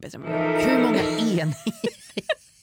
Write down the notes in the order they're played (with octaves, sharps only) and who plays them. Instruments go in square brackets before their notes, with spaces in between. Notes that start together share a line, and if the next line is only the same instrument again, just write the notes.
[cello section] E3 F3 D#4 A4 A#4 E5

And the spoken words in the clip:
bättre än vad jag Hur många enheter...